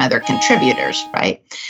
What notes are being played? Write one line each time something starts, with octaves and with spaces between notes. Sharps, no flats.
D#4 G#5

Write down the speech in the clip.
other contributors, right?